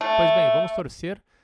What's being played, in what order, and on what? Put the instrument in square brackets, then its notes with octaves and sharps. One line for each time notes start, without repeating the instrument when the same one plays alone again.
[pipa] A3